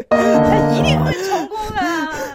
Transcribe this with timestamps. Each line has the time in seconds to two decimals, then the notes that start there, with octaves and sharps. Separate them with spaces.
0.11 A#3 D#5
0.34 D3
0.57 A#3
0.80 D#2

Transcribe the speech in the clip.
他一定会成功的，